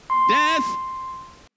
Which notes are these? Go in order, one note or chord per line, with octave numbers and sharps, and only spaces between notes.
C6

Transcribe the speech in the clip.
death,